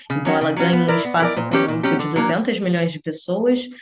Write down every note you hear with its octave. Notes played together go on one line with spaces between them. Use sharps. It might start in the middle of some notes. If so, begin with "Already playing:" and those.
C#3
F#3 C#4 F#4
C#3
F#3 C#4 F#4
B3
E4 A#4 D5
B3
E4 A#4 D5
A#2
F#3 C#4 G4
A#2
F#3 C#4 G4
D3
F#3 A#3 D4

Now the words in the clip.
Então ela ganha um espaço econômico de 200 milhões de pessoas,